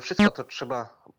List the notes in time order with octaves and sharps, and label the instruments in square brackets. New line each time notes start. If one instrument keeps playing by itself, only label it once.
[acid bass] G#3